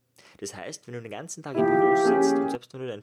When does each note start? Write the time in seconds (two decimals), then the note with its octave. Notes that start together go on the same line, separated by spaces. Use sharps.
1.55 F3 E4 G4
2.04 A#3 C#4 G#4